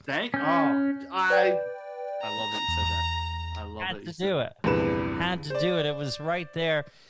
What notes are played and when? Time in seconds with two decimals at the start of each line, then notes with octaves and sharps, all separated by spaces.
0.34 C#4 G6
1.30 B4 D5 G5
2.23 A#5
2.68 E2
4.64 A#1 E2 G2 C3 B4 E7
5.50 C5 D5